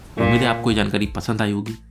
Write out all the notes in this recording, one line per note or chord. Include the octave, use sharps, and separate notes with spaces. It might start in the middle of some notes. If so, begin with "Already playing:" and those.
A#2